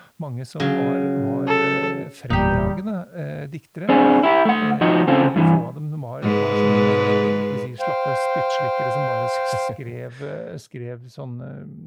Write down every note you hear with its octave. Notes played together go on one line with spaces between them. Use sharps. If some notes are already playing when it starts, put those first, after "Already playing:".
C#3 F#3
A4
F#1 E2 A#2 G3 D#4 G4
C4 D4 G#4
E4 G4
A3 F#5
F3 D#4 F#4 D#5
C#3 C4 F4 A4
G2 E3
G#2 G#3 B4
C5 F5 G5